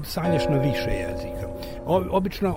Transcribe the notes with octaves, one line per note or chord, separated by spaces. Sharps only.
C4 F4 B4 C#5 D5 G#5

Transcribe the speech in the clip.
sanjaš na više jezika obično